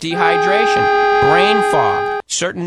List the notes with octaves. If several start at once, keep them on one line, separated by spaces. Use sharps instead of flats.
G#4 G5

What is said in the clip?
dehydration, brain fog, certain